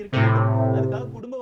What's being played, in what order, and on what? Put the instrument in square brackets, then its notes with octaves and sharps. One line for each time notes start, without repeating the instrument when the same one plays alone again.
[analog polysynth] A2 C3